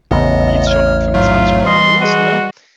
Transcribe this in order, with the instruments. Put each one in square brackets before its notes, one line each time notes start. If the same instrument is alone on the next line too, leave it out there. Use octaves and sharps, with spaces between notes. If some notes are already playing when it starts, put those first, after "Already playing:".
[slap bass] A1 [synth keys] E2 C#3 [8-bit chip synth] B3 D#5
[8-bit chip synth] C#5 F6
[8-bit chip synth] G#2 F#3 A3 [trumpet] F4
[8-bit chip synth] E3 G3 [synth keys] D#5 D#6 A#6 [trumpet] C6
[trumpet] F#4 [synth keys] G#4 D#5 D#7